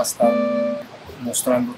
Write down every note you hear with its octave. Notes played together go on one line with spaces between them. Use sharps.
A3 B3 D5